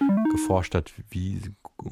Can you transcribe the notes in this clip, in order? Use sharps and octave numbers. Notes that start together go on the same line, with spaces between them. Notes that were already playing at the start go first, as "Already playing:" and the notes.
C#4
G3
A3
D#4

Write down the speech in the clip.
geforscht hat, wie